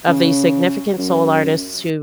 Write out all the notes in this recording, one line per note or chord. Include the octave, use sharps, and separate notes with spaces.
C#3
F#2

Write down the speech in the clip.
of the significant soul artists who